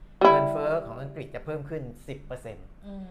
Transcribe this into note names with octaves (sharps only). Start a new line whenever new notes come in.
G3 E4